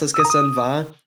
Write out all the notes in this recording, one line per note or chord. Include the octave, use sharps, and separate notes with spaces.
E6
D#6
A#5
D#6